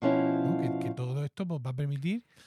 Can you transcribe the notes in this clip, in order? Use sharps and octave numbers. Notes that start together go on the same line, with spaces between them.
B2 F3 C#4 E4